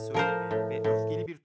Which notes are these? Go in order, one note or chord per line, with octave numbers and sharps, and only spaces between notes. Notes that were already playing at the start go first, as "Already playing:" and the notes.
Already playing: A2
F3 A#4 C5
A2
A2